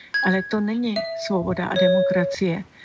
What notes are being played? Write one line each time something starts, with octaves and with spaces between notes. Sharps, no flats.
G#6
E5
C#5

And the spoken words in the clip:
Ale to není svoboda a demokracie,